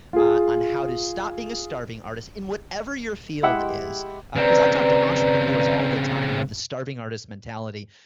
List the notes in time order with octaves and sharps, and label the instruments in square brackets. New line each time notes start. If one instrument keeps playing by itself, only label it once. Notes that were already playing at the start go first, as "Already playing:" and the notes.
[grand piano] F4 G#4
[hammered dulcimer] G#3 G4 [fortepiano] E4 E5 F#5
[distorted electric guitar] C#3 C4 [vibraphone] B4 D5 A#5